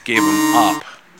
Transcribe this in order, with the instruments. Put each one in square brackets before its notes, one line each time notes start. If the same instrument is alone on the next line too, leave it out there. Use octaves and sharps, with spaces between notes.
[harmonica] D3 A#5 C6 [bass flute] D#4